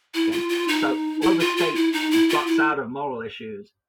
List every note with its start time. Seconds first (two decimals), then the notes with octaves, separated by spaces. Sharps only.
0.14 E4
0.32 F4
0.49 F4
0.68 D#4
1.22 E4
1.40 F4
1.57 F4
1.75 E4
1.92 D#4
2.11 E4
2.29 F4
2.47 E4